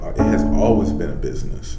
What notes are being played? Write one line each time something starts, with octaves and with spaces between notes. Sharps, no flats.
E2 A3 C#4 D4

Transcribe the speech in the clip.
it has always been a business.